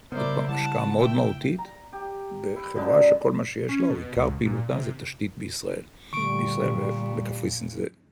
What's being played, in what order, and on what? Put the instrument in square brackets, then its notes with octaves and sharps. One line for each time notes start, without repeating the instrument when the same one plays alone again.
[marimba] C#3 [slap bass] G3 B3 [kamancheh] E4 A#4 [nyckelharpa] C5 D5
[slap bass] G3 [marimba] E4 [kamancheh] F#5 [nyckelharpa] A5
[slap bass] A3 [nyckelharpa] E5 [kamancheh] G5
[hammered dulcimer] A#5
G4
E4
F#2 D3 G#3
[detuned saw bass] C#4
B2
C#2
A#2
C3
[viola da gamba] A#2 [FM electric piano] D3 A3 [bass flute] G3 [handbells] C#6 D7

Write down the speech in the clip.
עוד פעם, השקעה מאוד מהותית, בחברה שכל מה שיש לה, או עיקר פעילותה, זה תשתית בישראל. בישראל ובקפריסין זה